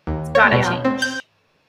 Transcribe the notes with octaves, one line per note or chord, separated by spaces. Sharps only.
D#2
C#5
B2
C4
G6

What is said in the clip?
It's gotta yeah. change.